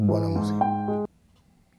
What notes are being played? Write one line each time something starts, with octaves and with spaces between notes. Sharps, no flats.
E3
G#2
G#2 G5
G#3